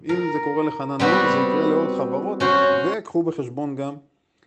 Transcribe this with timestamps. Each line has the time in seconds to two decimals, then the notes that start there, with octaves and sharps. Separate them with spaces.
0.09 A#4
0.99 G3 B3 C4 F#4 B4
2.40 C#4 F#4 C5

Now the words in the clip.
אם זה קורה לחנן מור, זה יקרה לעוד חברות, וקחו בחשבון גם